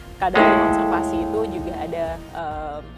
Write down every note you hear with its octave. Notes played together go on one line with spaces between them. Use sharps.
D#2 G#3 A3 E4